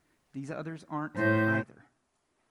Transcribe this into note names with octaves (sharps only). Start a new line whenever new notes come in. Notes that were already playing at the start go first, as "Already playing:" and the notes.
A2 C5 G6